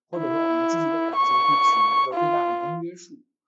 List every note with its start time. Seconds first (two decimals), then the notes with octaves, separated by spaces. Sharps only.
0.19 E4
1.17 C#6
2.15 F4